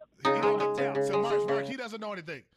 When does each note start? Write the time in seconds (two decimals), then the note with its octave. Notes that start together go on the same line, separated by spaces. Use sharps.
0.25 C#3 D#4
0.43 G#3
0.60 G#3
0.78 C#3
0.95 C#3
1.13 G#3
1.30 G#3
1.48 C#3